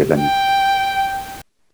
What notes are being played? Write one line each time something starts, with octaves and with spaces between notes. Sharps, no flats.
G5